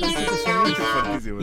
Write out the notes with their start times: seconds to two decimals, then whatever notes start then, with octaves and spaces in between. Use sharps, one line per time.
0.03 E4
0.16 D3
0.27 A#4
0.46 A3
0.64 D4
0.80 A2
1.04 G2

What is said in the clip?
Me parece que servís. Es fuertísimo.